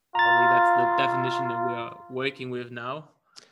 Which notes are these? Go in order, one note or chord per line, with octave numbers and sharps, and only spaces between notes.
F4 A#5 A6